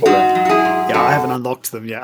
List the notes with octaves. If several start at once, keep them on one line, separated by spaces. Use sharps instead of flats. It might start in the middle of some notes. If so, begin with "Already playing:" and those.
G#2 D#4 F#4
F#3
F#4
E4 G#4
G#2
F#2 F#4 A4